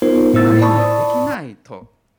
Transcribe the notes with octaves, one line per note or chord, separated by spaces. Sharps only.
B3 D#4 F4 A#4 C5
A2 E4 C5 E6 A6
D5 A5 B5 C#6 D#6